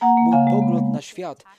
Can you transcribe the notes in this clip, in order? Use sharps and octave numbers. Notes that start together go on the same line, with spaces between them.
A#3 F#5 A#5
A#3
C#3 F5 G#5
G#3
B3
G#3